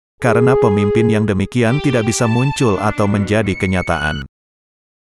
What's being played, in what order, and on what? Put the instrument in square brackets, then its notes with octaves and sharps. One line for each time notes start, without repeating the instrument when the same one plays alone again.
[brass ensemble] G#4
[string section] G4
A5
D4
B2
C#7
F#6